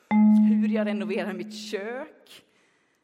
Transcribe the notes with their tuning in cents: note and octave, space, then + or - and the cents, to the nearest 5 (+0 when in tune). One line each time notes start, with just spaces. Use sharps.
G#3 +45